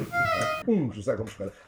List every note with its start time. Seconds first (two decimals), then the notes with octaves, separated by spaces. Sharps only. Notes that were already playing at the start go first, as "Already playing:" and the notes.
0.13 F5
0.25 E5
0.32 D#5